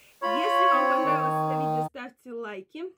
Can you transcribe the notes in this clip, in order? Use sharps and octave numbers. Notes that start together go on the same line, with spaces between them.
F4 C#5 B5
C4
D#3